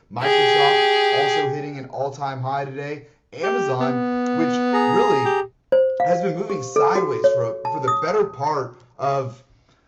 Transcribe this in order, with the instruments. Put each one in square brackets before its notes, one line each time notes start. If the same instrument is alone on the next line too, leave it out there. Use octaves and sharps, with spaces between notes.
[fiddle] G4 G#4
[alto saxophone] G4
B3
[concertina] G#4 A#5
[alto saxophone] G4
[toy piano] C5
F5
G4
A4
F#4
C#5
A5
D#6